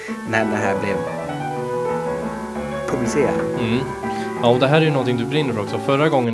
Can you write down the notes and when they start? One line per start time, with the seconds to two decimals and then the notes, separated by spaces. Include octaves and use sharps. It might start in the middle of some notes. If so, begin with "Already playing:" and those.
Already playing: A4
0.08 A3
0.25 F#3
0.33 F#5
0.41 G3 E5
0.53 B3 D5
0.64 C#5
0.74 E2 B4
0.86 C#5
0.90 E2
0.96 C#5
1.07 E2 D5
1.18 E5
1.23 D3
1.29 F#5
1.40 B2 G5
1.51 B4
1.56 B2
1.62 B4
1.73 E2
1.85 E2 A4
1.95 B4
2.05 C#2 C#5
2.22 A3
2.38 F#3
2.55 D2
2.71 F#3 C#5
2.88 C#2
3.04 A3
3.20 E3
3.37 F#3
3.54 C#2
3.70 G3
3.86 G3
4.03 A2 G4
4.19 F#3
4.36 E2
4.52 D3
4.69 E3
4.85 C#3
5.02 C#3 F#4
5.18 C#3
5.34 E2
5.51 A3
5.67 C#4 G4
5.83 C#4
6.01 E4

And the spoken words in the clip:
när det här blev publicerad. Mm. Ja, och det här är ju någonting du brinner för också. Förra gången